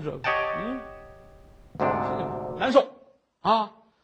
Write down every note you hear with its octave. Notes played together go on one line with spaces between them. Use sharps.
G4 C#5 D#5 F#5 G5 A5
D2 G#2 C3 D4